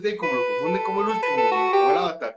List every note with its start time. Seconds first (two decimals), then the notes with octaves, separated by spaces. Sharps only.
0.23 B4
0.66 A4
1.09 A4
1.23 B4
1.38 A4
1.51 F#4
1.73 G4